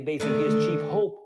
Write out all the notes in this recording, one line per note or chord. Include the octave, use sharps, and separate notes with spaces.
D3 D#3 A3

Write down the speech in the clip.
basing his chief hope